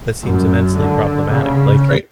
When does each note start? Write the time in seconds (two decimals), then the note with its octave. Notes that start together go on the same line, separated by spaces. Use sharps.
0.22 F#2
0.75 D3
1.29 C#3